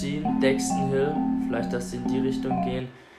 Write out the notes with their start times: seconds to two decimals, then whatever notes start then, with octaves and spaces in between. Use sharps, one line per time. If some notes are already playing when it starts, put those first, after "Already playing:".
Already playing: F#3
0.25 A3 C4 F#5
0.70 F#3 G5
1.15 A3 C4
1.60 F#3
2.05 A3 C4
2.50 F#3 F#5
2.58 F5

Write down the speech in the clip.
Sean, Dexton Hill, vielleicht, dass sie in die Richtung gehen,